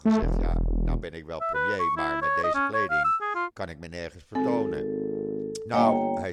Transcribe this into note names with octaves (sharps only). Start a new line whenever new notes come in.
A3
E1
E5
B4
C#6
E4
C#5
D#5
C#4
C#5
F5
E6
G#4
F4
G#1 C4 A4
G1 A#3 C#5 D#5 G5 A#5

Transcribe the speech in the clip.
gezegd: ja, nou ben ik wel premier, maar met deze kleding kan ik me nergens vertonen. Nou, hij